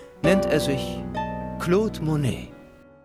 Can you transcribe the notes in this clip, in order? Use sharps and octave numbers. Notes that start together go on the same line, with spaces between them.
B1 F2 G4 D5
D#5 A5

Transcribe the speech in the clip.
nennt er sich Claude Monet.